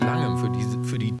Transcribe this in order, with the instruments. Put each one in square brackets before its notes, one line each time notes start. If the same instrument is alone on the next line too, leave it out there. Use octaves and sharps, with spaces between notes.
[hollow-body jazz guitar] B2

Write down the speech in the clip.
langem für, diese, für die